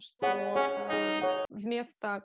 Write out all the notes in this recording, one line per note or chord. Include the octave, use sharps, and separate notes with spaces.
B3 G#4 C#5 F#5
C#4 G#4 C#5 F#5
D#4 G#4 C#5 F#5
G#4 C#5 F#5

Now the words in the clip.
что э, вместо